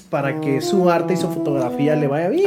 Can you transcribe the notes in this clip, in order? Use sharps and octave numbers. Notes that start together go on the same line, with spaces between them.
D#3
F4
E3
E4
B3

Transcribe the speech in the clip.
para que su arte y su fotografía le vaya bien.